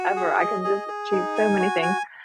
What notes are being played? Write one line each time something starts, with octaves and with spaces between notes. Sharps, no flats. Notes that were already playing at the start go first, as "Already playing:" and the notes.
Already playing: F#4
G#4
D#5
G#4
G#4
D#4
G#5
F#4
G#5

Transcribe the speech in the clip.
ever. I can just achieve so many things,